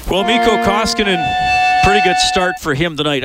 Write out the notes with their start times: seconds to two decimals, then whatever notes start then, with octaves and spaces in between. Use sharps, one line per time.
0.18 A#3 F4
1.05 F#5 A5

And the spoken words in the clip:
Well, Mikko Koskinen pretty good start for him tonight.